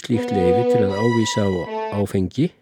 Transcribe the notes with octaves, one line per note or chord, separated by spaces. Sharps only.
B3
B5
A3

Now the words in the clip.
slíkt leifi til að ávísa á áfengi